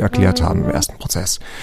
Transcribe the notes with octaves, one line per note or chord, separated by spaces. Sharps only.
B3
B3
G2
D4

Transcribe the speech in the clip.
erklärt haben im ersten Prozess.